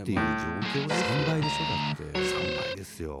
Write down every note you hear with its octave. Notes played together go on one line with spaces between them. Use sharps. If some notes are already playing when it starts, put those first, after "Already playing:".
A2
F#3 G#4
A1 B4 C5
D2 A#5
F#3 C5 C#5